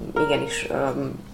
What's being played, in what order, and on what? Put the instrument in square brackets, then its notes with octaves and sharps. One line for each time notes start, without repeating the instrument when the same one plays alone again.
[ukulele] A#4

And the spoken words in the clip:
igenis um,